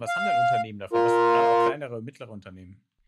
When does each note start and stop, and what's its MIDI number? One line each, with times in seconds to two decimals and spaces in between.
0.08 0.61 77
0.93 1.68 65
0.93 1.68 70